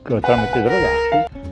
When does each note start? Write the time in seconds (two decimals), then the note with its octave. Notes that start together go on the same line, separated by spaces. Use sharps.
0.24 B4 F#5
0.38 F#5
0.53 F#5
0.68 A#4
1.12 F5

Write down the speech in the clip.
tramite drogati,